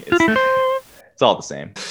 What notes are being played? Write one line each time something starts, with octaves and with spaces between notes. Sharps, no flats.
F4
E4
A3
C5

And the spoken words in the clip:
Mm. It's it's all the same.